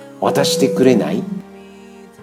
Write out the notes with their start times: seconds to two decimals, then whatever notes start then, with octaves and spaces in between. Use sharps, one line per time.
0.23 F#3 B4
0.41 E3
0.60 F#3
0.78 G#3
0.86 F#3
0.95 G#3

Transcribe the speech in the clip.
渡してくれない